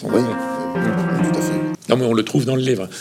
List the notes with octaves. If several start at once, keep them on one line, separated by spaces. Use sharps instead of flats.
A#3 C4
A#3 C4
F3 G3
E3 F#3
F3 G3
E3 F#3
D#3 F3